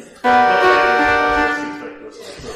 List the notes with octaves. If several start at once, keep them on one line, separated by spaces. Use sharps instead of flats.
B3 G4 A#4 D5 F#5
F#4
D4
D4